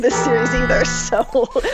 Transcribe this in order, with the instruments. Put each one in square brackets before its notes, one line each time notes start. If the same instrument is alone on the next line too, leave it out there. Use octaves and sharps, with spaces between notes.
[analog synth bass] A#1 [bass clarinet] E3 [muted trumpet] B3 [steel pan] G4 A4 A#4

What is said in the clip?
this series either. So